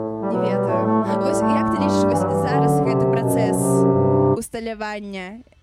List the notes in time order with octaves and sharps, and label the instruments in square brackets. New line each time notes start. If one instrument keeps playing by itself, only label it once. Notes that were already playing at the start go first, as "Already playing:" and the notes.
Already playing: [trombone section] A2
[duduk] G3
[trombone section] B2 [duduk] F#3
[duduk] G3
[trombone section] A2 [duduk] A3
[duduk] A3
[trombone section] A2 [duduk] G3
[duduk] A3
[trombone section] G2 [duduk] G3
[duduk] E3
F#3
E3
[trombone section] F#2 [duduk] D3
[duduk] C3
[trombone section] F#2 [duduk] B2
[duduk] B2
C3
[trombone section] G2